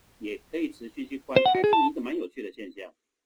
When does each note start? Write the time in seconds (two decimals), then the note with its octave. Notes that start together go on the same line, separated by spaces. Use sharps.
1.36 C5
1.46 F#5
1.55 F#4
1.64 G#4
1.73 A5